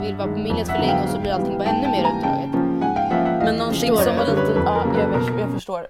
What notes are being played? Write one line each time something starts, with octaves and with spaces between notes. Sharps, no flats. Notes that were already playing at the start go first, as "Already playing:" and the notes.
Already playing: G2 E5 F#5
D#3 G#3
F2
E5 F#5
D3 F#3 B3
F5 G5
G#2
E3 G3 B3
G#2 G5 A5
G5 A5
E3 G3 A#3
G#5 A#5
C#3 G5 A5
F3 A#3 C#4
G#2 F#5 G#5
F5 G5
F3 A#3 C#4 E5 F#5
E5 F#5
E2 D#5 F5
C#3 F3
F#2 C#5 D#5
B4 C#5
D3 G3
B4 C#5
F2 A4 B4
A#4
C#3 F#3 A#3
A4 B4
B2 A#4
A#4
C#4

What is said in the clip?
vill vara på minglet för länge och så blir allting bara ännu mer utdraget. Men någonting Förstår som du? var lite, ja jag, vet, jag förstår.